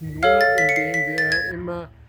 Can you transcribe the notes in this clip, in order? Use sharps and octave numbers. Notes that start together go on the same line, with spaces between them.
A4 C#5 F5 F6
A6
B6
C#7
C7
B6
A6
G#6